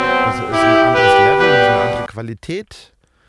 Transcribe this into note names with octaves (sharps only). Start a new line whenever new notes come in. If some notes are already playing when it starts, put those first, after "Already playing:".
Already playing: B2 F#3 C4
E4 G4
G4 B4
B2 G3 G4 B4